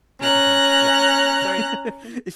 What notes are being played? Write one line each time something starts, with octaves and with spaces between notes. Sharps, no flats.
C#4 A#5 F#6